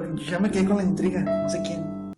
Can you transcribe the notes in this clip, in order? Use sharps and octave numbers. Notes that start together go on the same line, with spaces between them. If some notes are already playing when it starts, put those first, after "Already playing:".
Already playing: D3 C5
G1 G2 D3
E5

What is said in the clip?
Ya me quedé con la intriga. No sé quién.